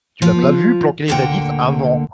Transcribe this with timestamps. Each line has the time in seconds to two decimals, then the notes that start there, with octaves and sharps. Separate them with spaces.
0.22 F3 F4
1.08 D2 A#2 D3 A#3 F#5 G5